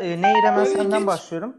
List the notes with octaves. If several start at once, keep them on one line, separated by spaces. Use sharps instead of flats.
G5
A#5
F#5
G4